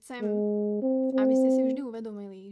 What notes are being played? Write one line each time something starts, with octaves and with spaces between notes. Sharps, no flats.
G#3
C4
C4